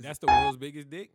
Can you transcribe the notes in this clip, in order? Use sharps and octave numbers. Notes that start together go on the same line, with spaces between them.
G#5